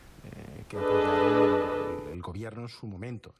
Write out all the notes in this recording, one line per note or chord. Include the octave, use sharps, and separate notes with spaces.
D4 G#4 A4 B4 D#5